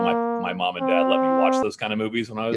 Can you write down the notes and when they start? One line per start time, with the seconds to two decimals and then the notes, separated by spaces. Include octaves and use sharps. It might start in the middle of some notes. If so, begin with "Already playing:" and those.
Already playing: A#3
0.81 C4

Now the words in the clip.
My my mom and dad let me watch those kind of movies when I was.